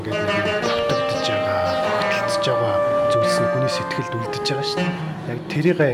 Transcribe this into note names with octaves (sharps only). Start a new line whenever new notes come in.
G#3 D#5
G3
G#3
A#3 D5
C4
C4 D#5
C4
G#3
G3
D5
F3
C5
G#4
F3